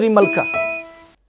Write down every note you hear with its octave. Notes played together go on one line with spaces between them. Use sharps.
E4 D#7
E5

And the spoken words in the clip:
היא מלכה.